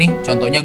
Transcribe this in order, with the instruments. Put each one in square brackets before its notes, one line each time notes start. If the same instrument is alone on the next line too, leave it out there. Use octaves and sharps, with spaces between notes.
[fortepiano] B3 [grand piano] F#4 F#5
[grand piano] C#4 C#5 [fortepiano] F#4